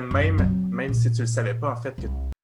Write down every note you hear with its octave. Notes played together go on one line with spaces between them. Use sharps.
B1 F#2
F#3 C4
A#2
C2